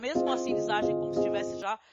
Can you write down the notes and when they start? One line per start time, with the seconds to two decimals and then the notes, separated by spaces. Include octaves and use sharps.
0.15 C4 F4 G#4 D#5
0.48 C4 F4 G#4 D#5
0.82 C4 F4 G#4 D#5
1.16 C4 F4 G#4 D#5